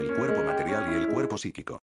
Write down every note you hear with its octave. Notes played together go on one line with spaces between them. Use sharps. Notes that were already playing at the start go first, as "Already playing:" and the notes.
Already playing: A#3
C#4
G#3
G4
C#4
E4
G#3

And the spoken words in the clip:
el cuerpo material y el cuerpo psíquico.